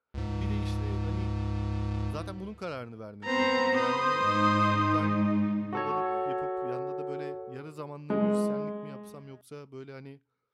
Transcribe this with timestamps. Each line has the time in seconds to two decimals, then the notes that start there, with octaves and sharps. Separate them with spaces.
0.14 C#2 G#2
3.25 B3 C4 B4 C5 A#5
3.78 B4 C5 D#6
4.21 G#2 D#4
5.73 F#4 A4 C#5
8.10 G#3